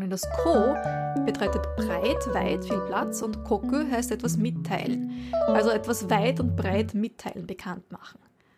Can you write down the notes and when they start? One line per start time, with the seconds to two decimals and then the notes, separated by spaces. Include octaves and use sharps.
0.23 D2 D5
0.31 E5
0.38 B4 D5
0.54 A3 D5 F#5
0.75 G5
0.85 D3 D5 F#5
1.16 C#4
1.46 D2 B4 D5
1.78 A3 B4
1.90 C#5
2.03 B4
2.08 C#2
2.16 C#5
2.29 B4
2.40 F#3
2.70 C#3 B4 D5
3.02 A3
3.33 C#2
3.63 B3
3.94 C#2
4.25 E3
4.56 C#3
4.87 B3
5.17 C#2
5.33 E5
5.41 D5
5.48 A3 A4 C#5
5.79 G1
6.10 E3
6.41 F#2
6.72 A3